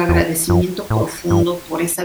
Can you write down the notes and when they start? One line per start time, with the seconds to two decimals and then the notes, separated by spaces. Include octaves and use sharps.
0.09 E2
0.49 F#2
0.90 A2
1.30 G2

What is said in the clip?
agradecimiento profundo por esa